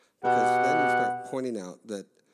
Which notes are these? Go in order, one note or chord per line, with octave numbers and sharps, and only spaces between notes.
B2 G4 F#5